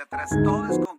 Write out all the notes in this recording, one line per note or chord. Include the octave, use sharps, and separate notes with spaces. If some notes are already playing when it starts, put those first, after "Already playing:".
G#5
D2 G#2 G#6
G#5
F3 B3 D#4 F#4 C5